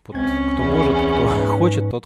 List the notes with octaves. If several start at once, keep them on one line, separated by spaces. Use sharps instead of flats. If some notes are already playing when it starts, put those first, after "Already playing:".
C#2 C4 C#4 G#6
E2
G#2 B4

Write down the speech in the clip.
вот, кто может, кто хочет, тот